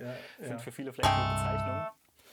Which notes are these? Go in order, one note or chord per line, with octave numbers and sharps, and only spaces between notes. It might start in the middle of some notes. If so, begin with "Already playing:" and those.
C2 G2 G#3 A3 G5